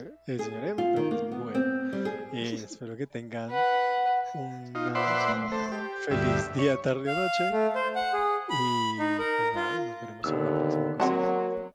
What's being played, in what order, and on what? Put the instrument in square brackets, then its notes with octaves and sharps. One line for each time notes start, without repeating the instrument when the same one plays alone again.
[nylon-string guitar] G#4
F4
D#3
A#3
B3
C4
G3
G#4
[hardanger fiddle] B4 F#5
[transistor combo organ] D#4 F4
B4 C5 D5 E5 F#5 C6
A4 C5
G4
D2 G2 G4 E5
C#5
[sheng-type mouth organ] F5
A3
C5
F#5
G#4
B5
D#4
A#4
F4
[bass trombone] D#2 [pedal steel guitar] D3 B3 E6
[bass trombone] F#3 [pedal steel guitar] A#3 [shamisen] C4 F#5 A5